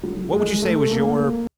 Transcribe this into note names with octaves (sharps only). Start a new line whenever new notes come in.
F#3
G#3
A3
A#3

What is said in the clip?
What would you say was your